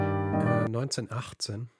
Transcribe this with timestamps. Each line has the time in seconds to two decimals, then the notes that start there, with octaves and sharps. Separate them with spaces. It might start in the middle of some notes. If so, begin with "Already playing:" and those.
Already playing: G2 D#3 G3 D5
0.33 G2 D#3 G3 D#5
0.46 D5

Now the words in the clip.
Äh, 1918.